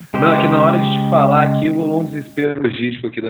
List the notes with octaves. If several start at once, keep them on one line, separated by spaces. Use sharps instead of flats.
C#3 G#3 G4 C5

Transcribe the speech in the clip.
Não, é que na hora de te falar aqui rolou um desespero logístico aqui da